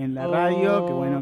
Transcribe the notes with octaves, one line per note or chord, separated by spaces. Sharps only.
F3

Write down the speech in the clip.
en la radio, que bueno